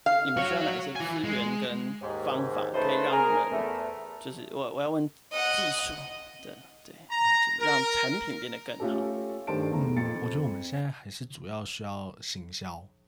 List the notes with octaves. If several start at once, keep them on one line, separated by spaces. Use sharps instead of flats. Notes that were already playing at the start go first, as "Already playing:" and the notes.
F5
F#4 C#5
E3 G#5
G#3
D#2 G#2
C#3 A3 D#4 B4 C5
G#4 A#4
E2 A3
D#5 F#5
A#5
A#4
A3 C#4 F4 G4 A4
G2 D#3 A3 C5 A5 D7
E2 A3 A#5
F2 A6 C#7